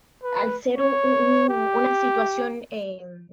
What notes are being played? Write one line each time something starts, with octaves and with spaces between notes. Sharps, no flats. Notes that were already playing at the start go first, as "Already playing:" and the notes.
B4
C#5
G4